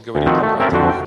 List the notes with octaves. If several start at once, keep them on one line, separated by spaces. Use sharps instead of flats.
D2
D#3 F3 C4 F#4
A3
C4 C#4 A#4 E5 G5 A5
F2 D3 F#4 C5
G5